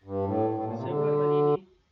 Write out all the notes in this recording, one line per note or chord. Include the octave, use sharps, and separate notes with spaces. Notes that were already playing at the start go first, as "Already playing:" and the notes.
G2
A2
A2
A#2
C3
D3